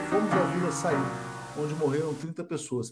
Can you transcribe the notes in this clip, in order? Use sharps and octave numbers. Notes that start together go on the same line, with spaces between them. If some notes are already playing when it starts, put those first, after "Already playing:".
Already playing: D#2 D#3 F#3 D4 G4
D#4
D#2 C#3 E3 F4
C2 A#2 F#3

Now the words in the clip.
Fomos à Vila Saí onde morreram 30 pessoas.